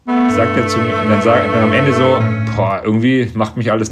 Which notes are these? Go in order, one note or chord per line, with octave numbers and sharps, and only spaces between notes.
A3 B3
G2
A2 C#4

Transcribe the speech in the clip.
sagt er zu mir, dann sagt dann am Ende so, boah, irgendwie macht mich alles